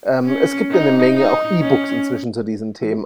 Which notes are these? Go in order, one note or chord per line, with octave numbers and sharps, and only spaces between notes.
C#4
D#4
D#4
C#4